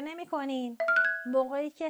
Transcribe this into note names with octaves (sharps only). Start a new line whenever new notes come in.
E5
F6
F#6
G#6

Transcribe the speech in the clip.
نمی کنین؟ موقعی که